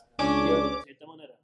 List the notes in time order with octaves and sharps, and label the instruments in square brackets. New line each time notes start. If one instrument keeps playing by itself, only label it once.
[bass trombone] C#2 [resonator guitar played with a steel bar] C#4 [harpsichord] D4 [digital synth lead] D6